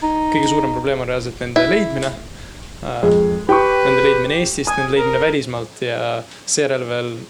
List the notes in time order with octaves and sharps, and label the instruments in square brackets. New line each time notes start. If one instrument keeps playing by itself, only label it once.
[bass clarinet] D#4
[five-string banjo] E4
[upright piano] F2 [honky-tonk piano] G#3
[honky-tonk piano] G4 [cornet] B4 [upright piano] G5 C#6
[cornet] G#5 [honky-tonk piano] D#6
[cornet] A#4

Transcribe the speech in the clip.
kõige suurem probleem on reaalselt nende leidmine. Äh, nende leidmine Eestist, nende leidmine välismaalt ja seejärel veel